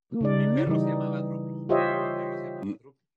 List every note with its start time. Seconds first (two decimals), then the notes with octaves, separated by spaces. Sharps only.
0.21 C#3 D#4 D5
0.67 E3 G3 D#4
1.69 F4 G4 C5 C#5 D#5 E5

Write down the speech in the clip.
Mi perro se llamaba Drupi. Mi perro se llamaba Y- Drupi.